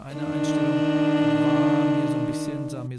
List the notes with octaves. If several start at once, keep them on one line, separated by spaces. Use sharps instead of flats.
D#3 D4